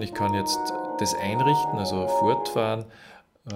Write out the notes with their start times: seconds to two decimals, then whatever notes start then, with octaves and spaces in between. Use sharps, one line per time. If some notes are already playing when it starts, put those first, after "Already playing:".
Already playing: F4
0.12 D#4 A#4
0.31 D#4
0.50 F#4 B4
0.69 F3
0.88 A#3 D4
1.07 G#3
1.26 D#4 F#4
1.45 B3
1.64 D4 G#4 D#5
1.83 F#3
2.01 A#3 F4 A#4
2.20 B3
2.39 F4 G#4 D5